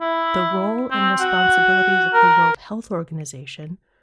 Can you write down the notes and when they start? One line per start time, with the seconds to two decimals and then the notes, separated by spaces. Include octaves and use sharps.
0.01 E4
0.91 C4
1.20 F#4
2.14 A#4